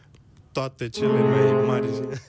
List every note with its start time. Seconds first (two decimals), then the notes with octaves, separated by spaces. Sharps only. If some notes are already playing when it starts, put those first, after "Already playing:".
0.97 C3 G#3 A3